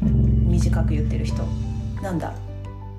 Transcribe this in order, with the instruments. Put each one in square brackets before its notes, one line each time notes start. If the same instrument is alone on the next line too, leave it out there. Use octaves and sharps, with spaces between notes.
[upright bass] C2 A2